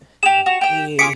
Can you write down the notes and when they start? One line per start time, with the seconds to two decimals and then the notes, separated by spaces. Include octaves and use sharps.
0.23 G4 G#4 E7 F7
0.46 F#4
0.61 G4 G5
0.99 F4 G#4 D6 B6 C#7 D7